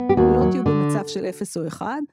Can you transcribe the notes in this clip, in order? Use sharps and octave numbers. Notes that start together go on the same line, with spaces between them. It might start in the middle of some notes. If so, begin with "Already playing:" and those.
Already playing: B3
G4
D#2 F#4
F#3
D3